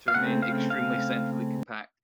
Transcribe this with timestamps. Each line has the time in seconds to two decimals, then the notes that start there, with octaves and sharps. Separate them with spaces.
0.08 F5
0.14 C#3 A3 C4 F#5
0.42 F5
0.70 F5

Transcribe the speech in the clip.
to remain extremely centrally compact.